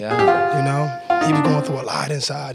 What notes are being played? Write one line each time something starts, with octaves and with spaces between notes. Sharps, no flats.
G#4
G4
F4
F4
D#4
D4
C4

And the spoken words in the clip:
Yeah. You know, he was going through a lot inside.